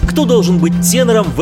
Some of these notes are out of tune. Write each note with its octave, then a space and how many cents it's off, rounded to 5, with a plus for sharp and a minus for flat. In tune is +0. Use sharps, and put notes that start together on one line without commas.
F3 +5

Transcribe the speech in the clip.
кто должен быть тенором в